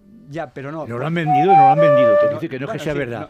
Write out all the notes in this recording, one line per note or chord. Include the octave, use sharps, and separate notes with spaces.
F#5
G5
D5